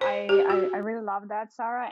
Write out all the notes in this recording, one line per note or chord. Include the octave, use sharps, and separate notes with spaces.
C5
G4
F#4